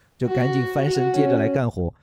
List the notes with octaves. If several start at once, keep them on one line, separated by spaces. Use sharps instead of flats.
F#4
F#4
C#4